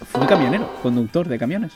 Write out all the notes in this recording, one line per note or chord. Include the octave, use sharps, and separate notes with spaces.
B3
C4
D#3
C4
G4